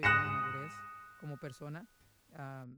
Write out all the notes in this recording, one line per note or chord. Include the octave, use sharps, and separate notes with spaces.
D#6 F#6 A#6 C#7 E7